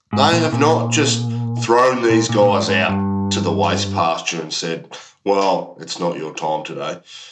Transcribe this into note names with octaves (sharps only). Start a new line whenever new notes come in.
G#2
A#2
A#2
A#2
A#2
A#2
G#2
G#2
G2